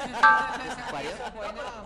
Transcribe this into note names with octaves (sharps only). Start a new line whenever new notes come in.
A5 D6 E6 G6 G#6